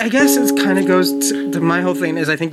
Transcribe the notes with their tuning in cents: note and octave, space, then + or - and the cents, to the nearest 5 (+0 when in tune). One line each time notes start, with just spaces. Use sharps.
C#4 +15 G#4 +0